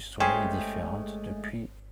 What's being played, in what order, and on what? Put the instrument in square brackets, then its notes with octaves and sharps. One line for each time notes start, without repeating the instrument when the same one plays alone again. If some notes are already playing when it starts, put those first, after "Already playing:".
[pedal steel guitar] G#3 A3 [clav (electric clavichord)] C#4 G#4 C5 [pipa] G4